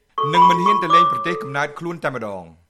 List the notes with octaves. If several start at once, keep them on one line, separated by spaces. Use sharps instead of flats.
A4 C#6
B5
C#6
F4
C#6
C#5 D6
A4